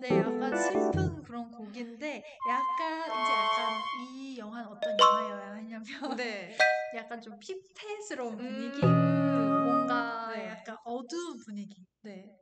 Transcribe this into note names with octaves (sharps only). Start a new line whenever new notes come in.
E3 F#3 G3 C4 G4 A4
B3 A4
E4 F4 B4 D5 F#5 A5
A3 D4 E4 F#4 G4
F#2 D3 E3
C6
A3 C6 C#6
D#5
B4 D#5 C6 C#6 E6
D#5 F#5 G6 B6 D#7
B2 E3 C#4 D#5